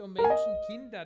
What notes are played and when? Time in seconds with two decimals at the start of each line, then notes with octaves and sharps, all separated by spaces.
0.19 A#4
0.24 G#5
0.30 D#5